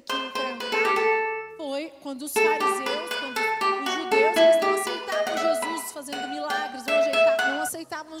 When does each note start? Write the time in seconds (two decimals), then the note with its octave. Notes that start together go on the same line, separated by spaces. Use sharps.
0.09 C5
0.35 C5
0.60 B4
0.72 A4
0.85 G4
0.96 A4
2.36 A4
2.60 G4
2.86 B4
3.11 B4
3.36 A4
3.61 G4
3.86 F#4
4.12 A4
4.36 E4
4.62 G4
4.87 B4
5.12 D#5
5.27 F#5
5.37 E5
5.62 B5
6.12 F#5
6.50 G5
6.88 E5
7.13 E5
7.39 F#5